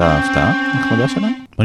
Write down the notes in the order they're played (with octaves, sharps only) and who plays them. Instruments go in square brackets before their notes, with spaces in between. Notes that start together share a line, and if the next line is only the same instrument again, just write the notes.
[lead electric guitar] C4 [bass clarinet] C#4 [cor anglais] G5